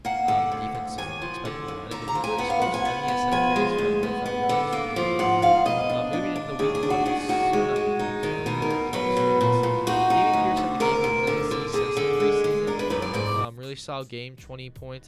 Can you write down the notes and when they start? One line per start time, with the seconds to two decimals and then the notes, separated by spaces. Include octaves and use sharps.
0.05 A#3 F#5
0.28 D3
0.52 D2
0.75 D2
0.98 D#2 G#5
1.22 F3
1.45 D3
1.68 D#2
1.91 D3 A#5
2.08 A#5
2.15 F3
2.24 G#5
2.38 B3 F#5
2.50 F5
2.62 F3 F#5
2.74 G#5
2.85 B3
3.08 B3
3.32 F3 G#5
3.56 G#3
3.78 D2
4.03 B3
4.26 B3
4.49 D3
4.73 A#3
4.96 F3
5.19 G#2 F#5
5.42 G#2 F5
5.66 B2 D#5
5.90 D4
6.13 D4
6.36 D4
6.59 D#2 G#4
6.75 G#4
6.83 D4
6.90 F#4
7.06 D#3 G#4
7.29 D#2 F#4
7.53 G#3
7.76 G#3
7.99 D#4
8.23 D#3
8.46 B2 D#4
8.62 A#4
8.70 B2
8.93 F#3 B4
9.17 B2
9.41 A#2
9.63 A#2
9.87 D#4 F#4
10.10 D#4
10.33 D2
10.57 D3
10.80 D2 A#4
11.04 D2
11.27 D3
11.51 D3
11.73 D3 G#4
11.97 D3
12.20 G#3
12.44 G#3
12.67 D4 A#4
12.79 B4
12.90 F#2 B4
13.02 D5
13.14 G#2 D5